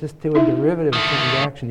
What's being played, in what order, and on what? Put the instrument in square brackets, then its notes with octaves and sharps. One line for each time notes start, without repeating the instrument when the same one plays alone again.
[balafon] D#4 E4 E5
[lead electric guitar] D#3 A3